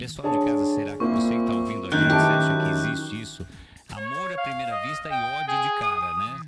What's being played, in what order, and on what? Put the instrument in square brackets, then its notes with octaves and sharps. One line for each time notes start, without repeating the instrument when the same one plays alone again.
[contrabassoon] D3 [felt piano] G#4 C#5 A5
[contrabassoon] A#2 [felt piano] A#3 C4 E4 [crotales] C#6
[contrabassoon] F#1 [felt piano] F#2 [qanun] D#3 [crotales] F#6 G6
[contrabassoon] A1 [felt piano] D#4 E4 A5 [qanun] G4
[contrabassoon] F#2
[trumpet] C#5
F5
D#5
G5
G#4
D#6